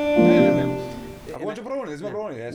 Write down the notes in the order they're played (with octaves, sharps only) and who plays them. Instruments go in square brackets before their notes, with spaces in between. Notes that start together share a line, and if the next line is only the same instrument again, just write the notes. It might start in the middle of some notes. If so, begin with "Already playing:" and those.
Already playing: [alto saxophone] D4
[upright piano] F3 A#3 F4
C3